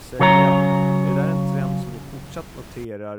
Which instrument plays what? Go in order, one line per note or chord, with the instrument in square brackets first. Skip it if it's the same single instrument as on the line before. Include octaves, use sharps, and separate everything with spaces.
[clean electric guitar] C#3 F#3 C#5 D#5 A#5